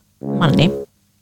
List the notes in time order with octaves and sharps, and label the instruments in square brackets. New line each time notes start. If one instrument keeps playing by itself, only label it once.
[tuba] C#2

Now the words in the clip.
manni